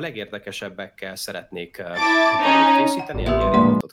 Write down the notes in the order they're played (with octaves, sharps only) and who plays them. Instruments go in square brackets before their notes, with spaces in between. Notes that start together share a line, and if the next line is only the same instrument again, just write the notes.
[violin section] E4 A5 D6 A6
C#4 D#4
[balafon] F#5
[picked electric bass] A1 [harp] F4 A#4 D5
[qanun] B3 [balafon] G4 E5 [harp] C6 G6
[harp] G2 D3 [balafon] E5 C6
[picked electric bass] A2 A#3 [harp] F3 G#3 D4 [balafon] D5 F#5 C6